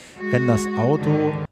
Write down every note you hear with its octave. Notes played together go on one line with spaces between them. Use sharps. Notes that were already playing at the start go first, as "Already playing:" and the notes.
G#3 F#4
G#2 D3 D#3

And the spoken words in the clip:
wenn das Auto